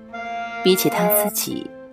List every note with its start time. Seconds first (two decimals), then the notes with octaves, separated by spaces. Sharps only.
0.13 A#3 F5
0.93 G#3